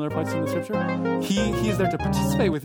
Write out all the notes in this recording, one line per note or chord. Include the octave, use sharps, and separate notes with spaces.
G#2 G3 C4 A#4
A#4
C5
C#5
C5
G#2 F3 G#3 C4 C5
C#5
C5
A#4
C2 A#2 F3 C5
C#5
D#5
F5
D#2 C#3 G3 G#5
A#5
A#5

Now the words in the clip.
other places in the scripture. He, he is there to participate with